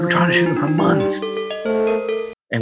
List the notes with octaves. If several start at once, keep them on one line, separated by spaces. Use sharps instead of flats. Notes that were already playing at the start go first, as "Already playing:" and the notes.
Already playing: F3
F4
D#4
D4
D4
G3 D#4
G4
A4
A4
D#5
A3 C5
A#4
A4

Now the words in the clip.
were trying to shoot him for months. And